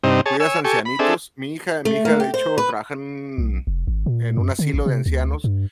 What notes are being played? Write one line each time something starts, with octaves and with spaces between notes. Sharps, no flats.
G2 C3 C4 D#4
G#4 C#5 A5
C#5 G#5 E6
G4 A4 G#5 C#6
B5
C4 D4 G#4 A4 E5
A3
A#3
G4
C5
B4
B1
F1
G#1
A#2
F#2
D3
A1
C3
D2
G2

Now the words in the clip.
cuidas ancianitos. Mi hija, mi hija, de hecho, trabaja en, en, un asilo de ancianos.